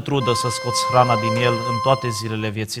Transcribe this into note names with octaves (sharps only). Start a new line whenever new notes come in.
C5 C6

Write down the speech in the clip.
trudă să scoți hrana din el în toate zilele vieții